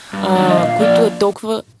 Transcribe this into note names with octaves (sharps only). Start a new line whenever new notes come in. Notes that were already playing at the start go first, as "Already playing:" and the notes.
G2
D#3 G3 D4
D#5
A#2 F5
F3 A#3 F4 D5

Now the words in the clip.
а, които е толкова